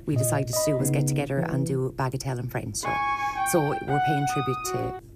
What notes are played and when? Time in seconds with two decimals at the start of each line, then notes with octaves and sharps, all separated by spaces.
0.13 A#2 D#5
0.53 D#5 B5
0.80 C#3 B3 D#4
1.38 E3
2.84 G#5 C#6
3.37 G5
3.88 F#5
4.30 D#6
4.65 F#4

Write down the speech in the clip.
we decided to do was get together and do Bagatelle and Friends show. So we're paying tribute to